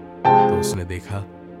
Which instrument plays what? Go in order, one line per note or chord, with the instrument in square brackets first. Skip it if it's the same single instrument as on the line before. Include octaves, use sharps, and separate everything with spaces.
[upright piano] C3 F3 G#3 G5 A5